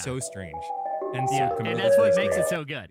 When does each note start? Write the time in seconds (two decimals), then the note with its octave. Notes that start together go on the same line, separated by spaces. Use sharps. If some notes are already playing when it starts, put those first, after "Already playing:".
0.04 B4
0.21 E5
0.37 B4
0.54 G#5
0.70 G5
0.85 D#5
1.01 G4
1.19 G5
1.34 F5
1.51 A#4
1.67 A#4
1.84 C#5
1.99 B4
2.16 G#4
2.32 D#5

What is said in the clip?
so strange and so yeah, and that's what makes it so good.